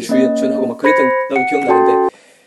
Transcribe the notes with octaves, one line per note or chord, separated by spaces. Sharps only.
A#3 C#4 D#5
C5 B5 G#6 A#6 C#7
F#5 C#7
C#4 F#4 A4 G5 A5 C6